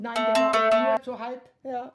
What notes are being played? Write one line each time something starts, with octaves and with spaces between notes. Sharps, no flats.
A3
C4
A3
A3